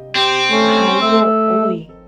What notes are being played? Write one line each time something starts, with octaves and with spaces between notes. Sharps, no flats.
C4 G4
A3 C#4
A3 E5